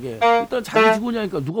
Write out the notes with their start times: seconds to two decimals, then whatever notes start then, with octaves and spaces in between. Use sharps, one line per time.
0.22 A#3
0.76 A3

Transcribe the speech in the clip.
게 일단 자기 직원이 하니까 누가